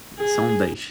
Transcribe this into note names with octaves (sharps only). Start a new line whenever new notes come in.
G#4